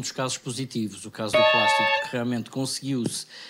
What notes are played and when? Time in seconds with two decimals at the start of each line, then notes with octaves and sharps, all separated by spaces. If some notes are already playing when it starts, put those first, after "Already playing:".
1.34 C#5 D#5 A5